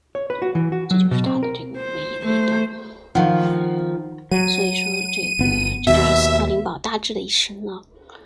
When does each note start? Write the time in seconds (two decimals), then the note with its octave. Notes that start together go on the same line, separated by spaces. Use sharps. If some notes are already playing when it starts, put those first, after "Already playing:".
0.15 C#5
0.30 B4
0.42 F#4
0.55 E3
0.72 F#4
0.91 F#3
1.11 B2
1.26 C4
1.43 A#4
1.77 C5
2.25 A3 C5
3.15 D#3 F3 F5 F#5
4.31 F#3 D#7
5.39 G1 B3
5.87 D#2 B2 E5